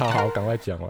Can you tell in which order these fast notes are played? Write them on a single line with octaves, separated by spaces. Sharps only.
A#5 A5 F#5 C6 A#4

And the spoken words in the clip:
好好，赶快讲完。